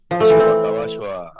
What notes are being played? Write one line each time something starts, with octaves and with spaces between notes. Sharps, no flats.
F3
A3
E3
C4